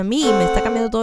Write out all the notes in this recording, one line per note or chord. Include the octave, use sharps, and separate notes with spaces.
A3 C4 F#5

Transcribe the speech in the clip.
a mí, me está cambiando todo